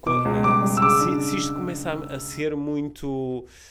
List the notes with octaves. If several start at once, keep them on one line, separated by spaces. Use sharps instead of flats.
B2 D6
C#2
G3 D6
G3
E6
C#3 D6
D4